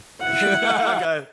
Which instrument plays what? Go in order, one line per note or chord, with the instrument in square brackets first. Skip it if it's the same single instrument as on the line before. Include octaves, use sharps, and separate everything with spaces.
[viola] E4 F#5